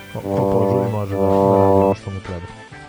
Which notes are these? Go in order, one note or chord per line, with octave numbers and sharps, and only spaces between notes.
G2
G2